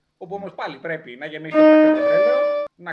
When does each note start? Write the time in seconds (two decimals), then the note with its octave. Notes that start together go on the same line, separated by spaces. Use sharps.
1.53 D#4
1.97 D5